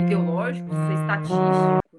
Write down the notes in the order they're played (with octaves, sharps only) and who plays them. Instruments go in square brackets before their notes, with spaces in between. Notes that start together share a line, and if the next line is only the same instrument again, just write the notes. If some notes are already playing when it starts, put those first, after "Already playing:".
Already playing: [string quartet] F3
D#3
[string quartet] D#3 [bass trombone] F#3